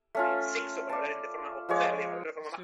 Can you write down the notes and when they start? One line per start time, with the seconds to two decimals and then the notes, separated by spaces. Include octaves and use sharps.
0.15 A3 C#4 F4
0.89 D5 A5
1.69 F3 G#3 C#5 D6